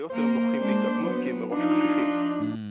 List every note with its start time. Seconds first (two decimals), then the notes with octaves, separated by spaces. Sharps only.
0.10 A#3 A#4 C5
0.60 G#3 A#3 D4
1.00 F#3 B3
1.52 F3 D4 D#4 F4